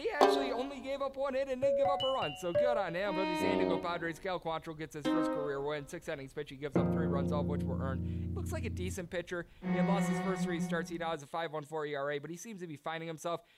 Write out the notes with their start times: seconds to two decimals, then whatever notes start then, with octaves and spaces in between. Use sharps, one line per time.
0.21 C#3 G3
1.62 C#5
1.85 F#5
2.00 F#7
2.22 F7
2.55 D5
3.07 D#4
3.40 F#2
5.05 C4 D#4
6.76 F2 A#2 D#3 F3
9.63 F3 F#3 F#4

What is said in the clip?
he actually only gave up one hit and didn't give up a run. So good on him. For the San Diego Padres, Cal Quantrill gets his first career win. Six innings pitch, he gives up three runs, all of which were earned. He looks like a decent pitcher. He had lost his first three starts. He now has a 5.14 ERA, but he seems to be finding himself.